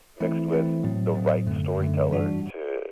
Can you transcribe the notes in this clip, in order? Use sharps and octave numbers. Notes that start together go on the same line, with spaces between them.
E3 A3 C4 E4
E3 A3 C4 E4
A2 F#3 C4
A2 F#3 C4
F#2 D3 A3
F#2 D3 A3
G2 E3 G3 D4 F#4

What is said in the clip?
mixed with the right storyteller to